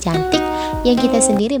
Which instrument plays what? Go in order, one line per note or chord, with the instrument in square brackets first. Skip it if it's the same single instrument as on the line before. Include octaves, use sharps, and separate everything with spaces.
[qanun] F#4
D#4
C4